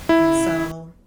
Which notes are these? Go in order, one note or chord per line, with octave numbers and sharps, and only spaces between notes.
E4